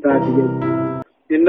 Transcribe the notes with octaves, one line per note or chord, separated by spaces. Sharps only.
C3 E3 G3 A#4
E4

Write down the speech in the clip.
تاتي. إن